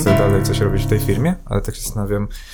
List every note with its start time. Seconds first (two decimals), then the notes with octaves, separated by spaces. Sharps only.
0.07 G#2 C#3 E4